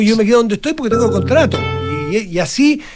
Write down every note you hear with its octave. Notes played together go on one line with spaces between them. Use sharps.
F#2 C3 A#4
A4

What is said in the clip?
yo me quedo donde estoy porque tengo contrato. Y, y- y así